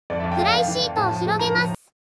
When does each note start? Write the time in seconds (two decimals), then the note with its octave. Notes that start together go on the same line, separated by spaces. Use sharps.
0.10 F2 D5
0.20 F2 E5
0.32 G5
0.38 A3 F5
0.53 F2 F5
0.67 E3
0.82 F2
0.96 A2 A5
1.11 F3
1.26 A3
1.39 F3 A#5
1.54 F3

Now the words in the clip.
フライシートを広げます。